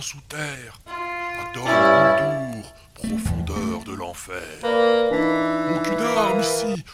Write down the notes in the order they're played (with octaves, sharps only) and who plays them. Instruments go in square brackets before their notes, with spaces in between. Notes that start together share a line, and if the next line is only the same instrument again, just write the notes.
[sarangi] F4
[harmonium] G2 C#4 D5 [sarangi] E4
[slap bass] A3
E2
A3
[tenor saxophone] A#3 [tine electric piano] B4 D5
[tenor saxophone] E3 [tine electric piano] D4 D#4
[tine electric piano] A#4 F5 D#6